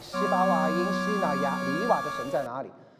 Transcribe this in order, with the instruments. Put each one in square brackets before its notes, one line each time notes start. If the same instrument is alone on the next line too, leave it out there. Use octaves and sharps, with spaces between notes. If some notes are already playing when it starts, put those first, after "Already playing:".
[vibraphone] F#3 B3 C6 [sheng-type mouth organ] C#5 D6 F6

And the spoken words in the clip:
西法瓦因西那亚里瓦的神在哪里？